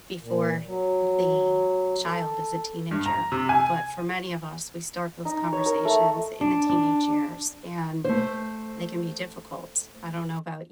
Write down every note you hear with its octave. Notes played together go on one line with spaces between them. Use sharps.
A#2
F#3
A4
G2
A#5
C3
G#5
D#4
C#5
A#4
A3
D4
D4
A3 C5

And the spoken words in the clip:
before the child is a teenager. But for many of us, we start those conversations in the teenage years. And they can be difficult. I don't know about